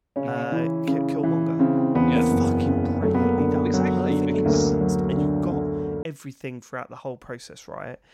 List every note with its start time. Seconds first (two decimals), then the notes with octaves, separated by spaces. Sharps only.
0.16 C#3 C#4
0.52 E3
0.88 C#3
1.23 E3
1.59 C#3 C4
1.78 C4
1.95 E2 B3
2.13 A#3
2.31 F#1
2.67 C#3
3.02 F#3 A3
3.14 B3
3.20 A#3
3.37 D3 B3
3.56 B3
3.74 F#3
4.10 D3
4.34 A3
4.45 D2 A#3
4.81 F#3
5.17 D3
5.52 D3